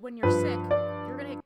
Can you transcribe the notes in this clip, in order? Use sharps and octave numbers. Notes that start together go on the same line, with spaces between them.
G2 F3 B4
D5